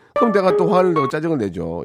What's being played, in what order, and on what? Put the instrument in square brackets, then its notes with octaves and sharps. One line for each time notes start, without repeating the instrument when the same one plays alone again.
[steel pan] D5
G#4
C#6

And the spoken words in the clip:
그럼 내가 또 화를 내고 짜증을 내죠.